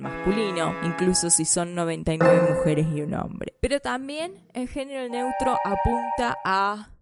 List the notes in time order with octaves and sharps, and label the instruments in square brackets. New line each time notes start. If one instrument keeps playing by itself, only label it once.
[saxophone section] C#3 E3 [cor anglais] G#5
[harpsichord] E3 C4 A5
[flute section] D5 G5 G#5 A#5